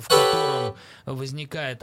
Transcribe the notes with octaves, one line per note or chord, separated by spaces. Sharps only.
G4 A4 B4 C#5 F#5